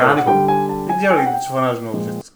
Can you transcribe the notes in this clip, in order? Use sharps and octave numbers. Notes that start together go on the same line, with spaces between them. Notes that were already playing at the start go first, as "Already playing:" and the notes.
F#5
D3 G3 G5
G#5
A5
G#5
G#5
G5
F#5
G5
A#2 F3 G#3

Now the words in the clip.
λουκάνικο. Δεν ξέρω γιατί τους φωνάζουν όλου έτσι.